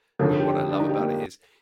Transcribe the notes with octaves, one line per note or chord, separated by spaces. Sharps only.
G1 F2 D#3 A4
G4
D4
D#4
G4
A#3